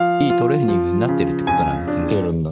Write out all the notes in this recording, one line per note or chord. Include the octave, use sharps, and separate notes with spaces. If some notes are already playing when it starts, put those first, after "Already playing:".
Already playing: F3 F5
F4
F3
C#3
F2 G#5
D4